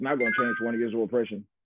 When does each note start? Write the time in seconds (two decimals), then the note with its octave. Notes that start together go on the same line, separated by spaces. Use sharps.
0.20 C7
0.26 G#6
0.32 F#6
0.38 D#6
0.44 G6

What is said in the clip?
not going to change 400 years of oppression,